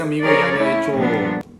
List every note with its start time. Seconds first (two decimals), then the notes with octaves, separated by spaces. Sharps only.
0.23 F3 G#4 A#4 C#5 D5
0.57 A3 C#4 E4
0.96 A#2 F3 G3 B3 D4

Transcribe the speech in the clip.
amigo ya había hecho,